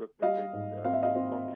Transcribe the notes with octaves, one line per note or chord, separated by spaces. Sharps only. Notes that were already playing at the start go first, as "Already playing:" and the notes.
G3 D#5 F5
G#2
C4 F5
E5
D#5 F5
C4